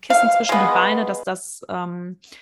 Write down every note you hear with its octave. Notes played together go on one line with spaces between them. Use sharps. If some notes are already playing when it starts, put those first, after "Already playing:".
F5
G#3 B3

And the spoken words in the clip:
Kissen zwischen die Beine, dass das ähm,